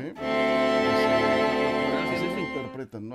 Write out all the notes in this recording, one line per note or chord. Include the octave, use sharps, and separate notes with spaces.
D2 C4 A4 E5 C6